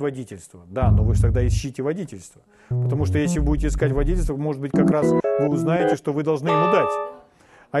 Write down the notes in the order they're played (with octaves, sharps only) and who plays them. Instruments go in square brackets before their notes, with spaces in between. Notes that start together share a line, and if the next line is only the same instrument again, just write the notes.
[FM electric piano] A1 E2 G#2
[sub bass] B2
F#2
F3
A#1
G1
C3
D#1
[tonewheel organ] E3 F#3 G3 C#4 E4
E3 A#3 E4 F#4 B4 B5
G#4 C#5 E5
E3 E4
D#4 G#4 B4 C5 F#5 G5
[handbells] G#4 D5 A5 D6